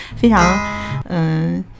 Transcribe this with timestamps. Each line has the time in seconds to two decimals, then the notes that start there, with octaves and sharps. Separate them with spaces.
0.11 A2 D3
0.24 B1
0.37 G#3 E4 G#4
0.54 F2 D3
0.70 F2 A#3
0.87 A2 C3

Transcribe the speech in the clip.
非常嗯